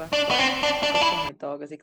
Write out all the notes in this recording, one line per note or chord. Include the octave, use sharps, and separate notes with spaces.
D4
B3
C4
D4
D4
D4
E4